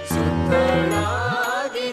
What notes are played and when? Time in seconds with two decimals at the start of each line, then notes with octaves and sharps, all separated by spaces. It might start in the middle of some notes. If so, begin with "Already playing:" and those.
Already playing: D5
0.10 E2
0.31 E2
0.52 E3 C5
0.74 E3